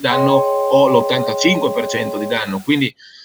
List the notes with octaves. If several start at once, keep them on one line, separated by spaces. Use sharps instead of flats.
G#4 C#5 D#5 G5 G#5 C6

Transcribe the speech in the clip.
danno ho l'85% di danno, quindi